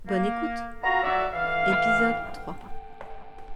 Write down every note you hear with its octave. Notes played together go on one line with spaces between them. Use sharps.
A#3
B3 F4 F#4 F5 A#5
F#3 D5 E5
E3 F5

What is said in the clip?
Bonne écoute Épisode 3